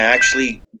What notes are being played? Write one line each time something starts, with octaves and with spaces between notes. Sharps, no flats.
G6 B6 E7